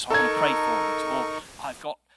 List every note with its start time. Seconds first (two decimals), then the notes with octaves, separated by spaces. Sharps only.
0.10 D#4 A4 A#4 C#6 G#6